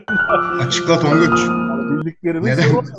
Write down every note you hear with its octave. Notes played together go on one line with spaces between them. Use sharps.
F#6
F6
F3 D6 E6
F3
F3
F3
A#3 D#6 F6
F3 D#6 F6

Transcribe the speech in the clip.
Açıkla Tonguç. yani bildiklerimi Neden?